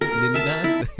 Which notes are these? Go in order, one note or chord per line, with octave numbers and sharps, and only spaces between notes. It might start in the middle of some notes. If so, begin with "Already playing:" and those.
A#4
E5 A5
E4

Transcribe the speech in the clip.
للناس